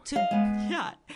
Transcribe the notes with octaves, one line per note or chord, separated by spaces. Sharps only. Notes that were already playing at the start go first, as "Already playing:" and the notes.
D#5 F5
G#3 B3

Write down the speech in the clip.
to yeah,